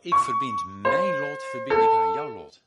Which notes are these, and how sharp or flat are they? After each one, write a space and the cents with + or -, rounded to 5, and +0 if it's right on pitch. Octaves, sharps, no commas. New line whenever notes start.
C#6 +15
C5 +30
A4 +20